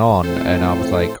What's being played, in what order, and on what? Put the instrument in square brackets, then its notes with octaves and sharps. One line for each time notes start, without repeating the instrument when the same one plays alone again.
[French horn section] A2 F3 C4 [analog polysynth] A4 C5